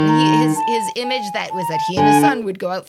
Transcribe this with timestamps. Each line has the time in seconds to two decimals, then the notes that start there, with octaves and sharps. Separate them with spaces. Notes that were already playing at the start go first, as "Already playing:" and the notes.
Already playing: D#3
0.08 A#5
0.56 A5
1.03 G#5
1.50 A5
1.61 A#5
1.72 A5
1.97 D3 G#5
2.22 G#5